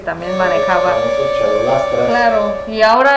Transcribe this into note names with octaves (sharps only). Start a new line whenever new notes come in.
C#5 D5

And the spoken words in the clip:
también manejaba. Los famosos charolastras. Claro, y ahora